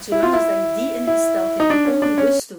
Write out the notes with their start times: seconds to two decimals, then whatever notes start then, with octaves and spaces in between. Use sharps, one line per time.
0.12 E4
0.23 F4
0.33 E4
1.07 E4
1.60 D#4
1.70 D4
1.85 C#4
2.02 D4
2.18 C#4